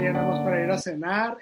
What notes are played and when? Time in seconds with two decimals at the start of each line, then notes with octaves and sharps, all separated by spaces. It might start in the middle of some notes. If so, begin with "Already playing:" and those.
Already playing: D3 A#3 C#4
0.15 D5 F#5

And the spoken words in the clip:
ya nada más para ir a cenar